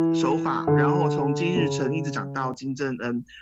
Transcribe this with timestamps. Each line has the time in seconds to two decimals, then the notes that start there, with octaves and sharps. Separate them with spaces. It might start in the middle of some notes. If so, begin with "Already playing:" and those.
Already playing: E3
0.67 D3
1.56 C#3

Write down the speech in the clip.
手法，然后从金日成一直讲到金正恩，